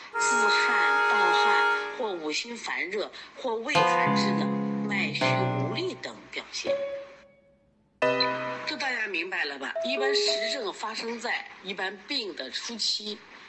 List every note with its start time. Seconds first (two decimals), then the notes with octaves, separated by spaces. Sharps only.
0.14 D4 F#4 G#4 A#4
3.75 F3 B3
4.06 C#3 G#3
5.21 B1 C3 D4
6.67 C#5
8.02 C3 B4 D#5 B5 A6 E7
9.76 E5
9.97 G#4
10.28 E5